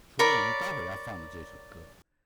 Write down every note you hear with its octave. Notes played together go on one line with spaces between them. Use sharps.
A#4 C#5 D5 B5